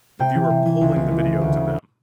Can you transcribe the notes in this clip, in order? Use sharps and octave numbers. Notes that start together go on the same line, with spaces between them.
C3 G5
E3
C3
E3
C#2
C#2
E3
E3
D2
C#3